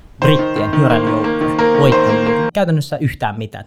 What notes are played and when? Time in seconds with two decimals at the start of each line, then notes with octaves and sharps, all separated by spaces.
0.22 D#3 C5
0.39 D#3
0.56 D#3
0.73 D#3
0.90 A#3
1.07 D#3
1.24 A#3
1.41 D#3
1.59 A#3 A#4
1.75 D#3
1.92 D#3 C5
2.09 A#3
2.26 A#3